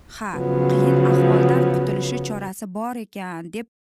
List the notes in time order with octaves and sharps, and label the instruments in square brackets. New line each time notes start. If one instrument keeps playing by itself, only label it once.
[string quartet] C#3 F3 F#3 B3